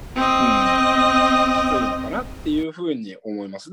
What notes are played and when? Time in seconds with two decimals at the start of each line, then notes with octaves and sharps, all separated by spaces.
0.16 C4 D#5